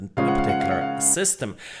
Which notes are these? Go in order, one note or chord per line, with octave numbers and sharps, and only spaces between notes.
C#3 F3 G#3 C#4 F5
F#5
F5
F#5
F5
F#5
F5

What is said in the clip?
a particular system.